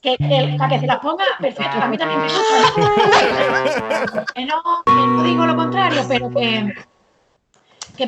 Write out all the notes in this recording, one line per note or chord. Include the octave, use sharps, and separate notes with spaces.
D3
C#3
D#3
A4
G#4
C3
A2
B2 A#4 C#6